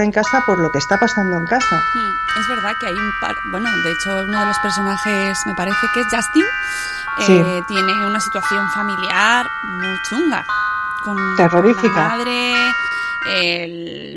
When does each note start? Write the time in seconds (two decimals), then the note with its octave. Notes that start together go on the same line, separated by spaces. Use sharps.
0.23 B5 D#6 F#6 A#6 C#7
0.92 F#6 A6 C#7
1.60 E6 A6 C#7 E7 G7
2.28 D#6 G6 A#6 C#7 F#7
2.97 D6 G6 B6 D7 F7
3.65 F#6 A#6 D7 F#7
4.33 G#5 C6 E6 A6
5.02 F#6 A6 C7 D#7
5.71 D#6 F#6 A6 D7 F7
6.39 G6 B6 D7 F7
7.07 A5 C#6 F6
7.75 E6 G6 C7
8.43 A5 D6 F#6 B6
9.12 F6 A#6 C#7 E7 G7
9.80 G6 B6 D#7 G7
10.49 C6 D#6 F#6
11.17 D6 F6 A#6 C#7
11.85 B5 D#6 G#6 C#7 E7
12.53 F6 A#6 C#7 F7
13.22 G6 C7 F7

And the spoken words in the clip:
en casa por lo que está pasando en casa? Hmm, Es verdad que hay un par, bueno, de hecho uno de los personajes, me parece que es Justin, eh, tiene una situación familiar muy chunga. Con, Terrorífica. con la madre, el